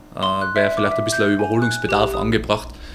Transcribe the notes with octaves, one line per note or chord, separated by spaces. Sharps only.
C6
F#6
E5
D6
E5
G6
G#5
F#6
G4
D#6